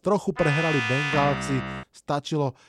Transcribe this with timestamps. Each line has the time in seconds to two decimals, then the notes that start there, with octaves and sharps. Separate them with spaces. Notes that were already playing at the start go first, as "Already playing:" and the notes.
0.38 A#3 B3
1.13 C2